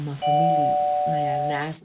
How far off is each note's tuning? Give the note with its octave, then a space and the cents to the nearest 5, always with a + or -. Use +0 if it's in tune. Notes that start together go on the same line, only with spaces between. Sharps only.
D5 +0 F#5 +0